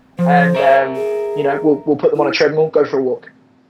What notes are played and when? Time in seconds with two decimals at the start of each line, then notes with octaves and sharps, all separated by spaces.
0.19 F3 C5
0.55 A#4 E5
0.96 G#4
2.15 E4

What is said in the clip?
and um, you know, we'll, we'll put them on a treadmill, go for a walk.